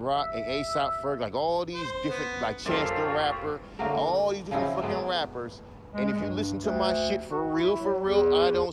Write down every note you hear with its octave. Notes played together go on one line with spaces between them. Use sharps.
E5
C5
B3
F#2 A#3 F4 G4 A4 C5 D5
C#6
D3 F#3 A3 A#3 F#4 A#4
C#3 F3 C#4 D#4 E4 F#4
F#3 G#3 B3 B4 D5
G#3
G#3
G2
D2
F#4
E4
F#3
E2
E2